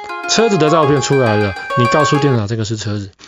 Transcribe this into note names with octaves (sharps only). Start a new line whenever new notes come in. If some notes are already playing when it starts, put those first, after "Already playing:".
Already playing: G#4
F4
F4
G#4
F4
C#5
G#4
G5
G5
G#4
G5
G5
C#5
G5
C#5
G#4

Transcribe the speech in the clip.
车子的照片出来了，你告诉电脑这个是车子，